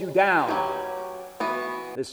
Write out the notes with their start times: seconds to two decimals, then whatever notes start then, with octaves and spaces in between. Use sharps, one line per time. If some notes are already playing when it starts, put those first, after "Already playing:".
Already playing: C#5
0.47 F#3 C#4 G4 B4
1.40 E3 B3 F#4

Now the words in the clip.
you down. This